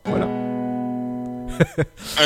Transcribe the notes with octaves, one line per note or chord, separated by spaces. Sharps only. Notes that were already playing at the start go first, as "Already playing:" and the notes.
B2 G#3 B3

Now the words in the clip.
Voilà. À